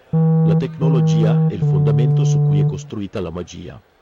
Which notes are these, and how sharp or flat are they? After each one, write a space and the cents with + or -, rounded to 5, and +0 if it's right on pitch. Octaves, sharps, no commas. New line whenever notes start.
E3 -40
D#3 +40
D3 -5